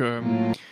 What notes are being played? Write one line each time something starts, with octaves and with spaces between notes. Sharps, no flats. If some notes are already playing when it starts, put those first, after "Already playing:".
A2 F#3 A#3 F4